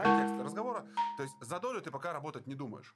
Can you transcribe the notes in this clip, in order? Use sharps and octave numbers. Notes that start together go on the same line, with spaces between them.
G#3 E4 A#4 F#5 A5 C#6
A#5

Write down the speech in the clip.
в контекст разговора. То есть за долю ты пока работать не думаешь.